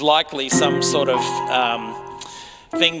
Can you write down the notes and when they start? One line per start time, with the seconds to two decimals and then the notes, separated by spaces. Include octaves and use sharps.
0.51 C3 F3 C4 A#6
1.14 G#5 A#5 B5
2.73 E4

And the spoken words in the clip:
likely some sort of um, thing